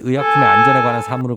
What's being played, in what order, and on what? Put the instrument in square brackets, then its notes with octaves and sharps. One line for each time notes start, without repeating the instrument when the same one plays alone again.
[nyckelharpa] A4 G#5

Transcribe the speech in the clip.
의약품의 안전에 관한 사무를